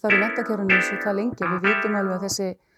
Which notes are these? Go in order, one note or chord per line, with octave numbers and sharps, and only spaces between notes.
B3 C#4 E4 A4 A#4
B3 D4 E4 G4 A4 C5
E3 F3
G3 G#3 G4 A4 E5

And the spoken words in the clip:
starfa í mentakerfinu svo það lengi, við vitum alveg að þessi,